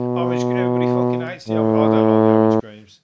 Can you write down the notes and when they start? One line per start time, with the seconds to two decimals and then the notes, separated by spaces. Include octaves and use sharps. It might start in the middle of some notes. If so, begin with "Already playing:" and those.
Already playing: B2
1.48 A2